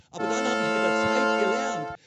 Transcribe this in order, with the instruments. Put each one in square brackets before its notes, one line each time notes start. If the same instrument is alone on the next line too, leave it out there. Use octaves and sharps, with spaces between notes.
[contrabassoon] A2 [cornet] A4 [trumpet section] C5 F5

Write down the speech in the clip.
Aber dann habe ich mit der Zeit gelernt,